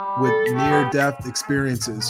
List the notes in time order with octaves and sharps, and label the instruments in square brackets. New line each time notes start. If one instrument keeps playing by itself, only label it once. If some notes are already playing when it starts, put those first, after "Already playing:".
Already playing: [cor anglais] G3
[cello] A4
[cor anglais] A3 [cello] G4
[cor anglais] B3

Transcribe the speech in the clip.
with near death experiences.